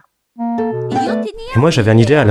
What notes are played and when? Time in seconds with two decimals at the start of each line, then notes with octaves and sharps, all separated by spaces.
0.39 A#3
0.58 A4
0.72 B2
0.92 B3 G5
1.06 A3 B4 D5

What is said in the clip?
Et moi, j'avais un idéal.